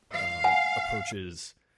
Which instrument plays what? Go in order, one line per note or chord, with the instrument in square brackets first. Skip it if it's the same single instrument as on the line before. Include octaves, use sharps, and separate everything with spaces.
[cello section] F5
[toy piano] F#5 G#5